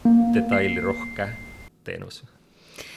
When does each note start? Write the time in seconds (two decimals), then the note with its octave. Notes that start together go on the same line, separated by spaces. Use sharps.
0.05 A#3
0.53 C7